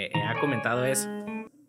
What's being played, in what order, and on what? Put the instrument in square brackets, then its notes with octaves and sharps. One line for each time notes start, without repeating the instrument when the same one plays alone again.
[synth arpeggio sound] A#2 D#3 A#3 [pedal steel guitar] A#5
[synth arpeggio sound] A4 C#6 [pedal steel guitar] C#5 D5 G#5
[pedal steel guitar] G#3
A3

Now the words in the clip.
eh, ha comentado es,